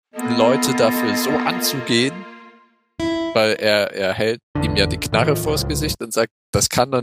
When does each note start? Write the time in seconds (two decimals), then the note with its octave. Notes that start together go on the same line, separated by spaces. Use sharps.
0.14 A#3 B3 F4 A4 D#5
3.00 E4
4.55 G#1 E2 D3
5.12 A2 D#3 F3
5.43 D1 C#2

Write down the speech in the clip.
Leute dafür so anzugehen, weil er, er hält ihm ja die Knarre vors Gesicht und sagt, das kann doch